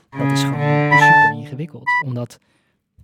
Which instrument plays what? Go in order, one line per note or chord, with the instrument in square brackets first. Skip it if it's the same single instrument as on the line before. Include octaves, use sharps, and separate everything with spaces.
[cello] C#3
D3
[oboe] B5
A5
B5